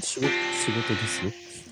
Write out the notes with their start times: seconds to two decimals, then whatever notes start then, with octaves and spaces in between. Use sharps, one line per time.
0.23 C4 D4 F4 G4